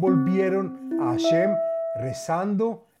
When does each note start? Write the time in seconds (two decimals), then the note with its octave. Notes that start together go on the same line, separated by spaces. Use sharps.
0.07 C4
0.91 E4
1.24 E5